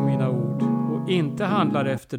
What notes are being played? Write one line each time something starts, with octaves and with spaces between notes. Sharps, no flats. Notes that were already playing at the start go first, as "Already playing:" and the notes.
Already playing: C#3 E3 G#3 C#4 G#4
E3 A#3 C#4 G#4
A#2 G#3 D#4 G#4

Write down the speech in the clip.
mina ord och inte handlar efter